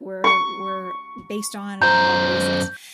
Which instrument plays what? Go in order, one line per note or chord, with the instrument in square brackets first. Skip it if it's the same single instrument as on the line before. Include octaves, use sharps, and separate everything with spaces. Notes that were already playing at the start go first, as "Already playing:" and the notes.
[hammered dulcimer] C#6
[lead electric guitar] F#2 C5 [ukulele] A#5 [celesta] G6